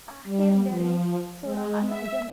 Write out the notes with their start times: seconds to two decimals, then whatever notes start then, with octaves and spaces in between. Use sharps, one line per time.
0.24 G3
0.68 F3
1.43 G#3
1.85 E5